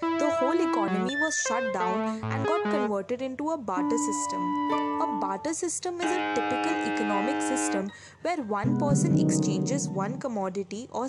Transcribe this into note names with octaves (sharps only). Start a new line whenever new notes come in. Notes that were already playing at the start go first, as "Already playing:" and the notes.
E4
F#3
A6
C5
A3
A2
G#4
G#3
D4 B5
A4 D5
D#4 G#4
C3 G#3 B3 B4
D3 D#3 F#3 G3
D#3 F#3 C#4 D#4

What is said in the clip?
The whole economy was shut down and got converted into a barter system. A barter system is a typical economic system where one person exchanges one commodity or